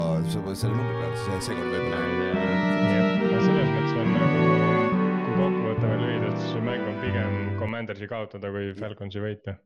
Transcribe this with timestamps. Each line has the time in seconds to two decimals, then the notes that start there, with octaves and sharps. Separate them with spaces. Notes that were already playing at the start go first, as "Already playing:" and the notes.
Already playing: E3 G3 A#3 D4
0.62 A#2 C#4 G4 A#4
1.48 B3 F#4 B4 D5
2.33 G3 D4 A#4 E5
2.48 F#3
2.63 F#3
2.70 G3
2.78 F#3
2.87 G3
2.94 F#3
3.02 G3
3.10 F#3
3.18 G3 A#3 E4 G4 A#4
3.26 F#3
3.34 G3
3.42 F#3
3.62 D3
4.06 F#3 B3 D4 F#4 C#5
4.15 E3
4.25 D3
4.34 E3
4.91 D3 F#3 G3 B3 F#4
5.35 F#3
5.77 A#2 E3 G3 A#3 D4 F#4
6.64 G3 B3 E4 G4 B4
7.06 G2